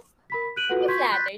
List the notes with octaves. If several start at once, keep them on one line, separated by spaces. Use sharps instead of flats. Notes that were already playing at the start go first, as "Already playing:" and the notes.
A#4 B5 B6
F#6 G6 D7 D#7 F#7
F4 F#4 A4 B4 F#5
C6 C#6 G6 G#6 B6
B5 C6 F#6 G6 A6 B6